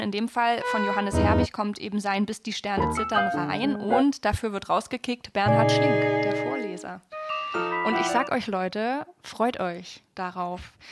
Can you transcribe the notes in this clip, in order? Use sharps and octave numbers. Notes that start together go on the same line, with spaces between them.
B4
E2 G2 D#4
D#2 A#3 B5
E6 C#7
F5 D#6 G6 F#7
D3
G#3
B3 F#4 B4 C#5 F5 G5
A#2 C#3 D#4 G#4 D5 G#5
D#5
D6 F7
F3 D#4 A4 F6
B5
F3 E4 F#5 G5
D5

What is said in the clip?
In dem Fall von Johannes Herwig kommt eben sein Bis die Sterne zittern rein und dafür wird rausgekickt Bernhard Schlink, der Vorleser. Und ich sag euch, Leute, freut euch darauf,